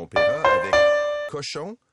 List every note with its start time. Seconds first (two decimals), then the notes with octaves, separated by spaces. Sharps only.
0.16 D5
0.44 C5
0.73 D5